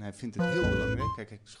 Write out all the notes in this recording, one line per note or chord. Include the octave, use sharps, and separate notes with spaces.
F3 B4
A#1 F2 A2
C6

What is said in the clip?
Hij vindt het heel belangrijk. Kijk, hij,